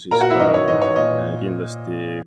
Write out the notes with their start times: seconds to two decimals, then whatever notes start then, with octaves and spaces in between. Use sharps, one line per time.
0.11 A#2 A#4 A#5
0.21 F#4 F#5
0.30 E4 E5
0.39 F#2 D#3 D#5
0.54 C#5
0.68 G#2 E3 D#5
0.82 C#5
0.96 A#2 D#5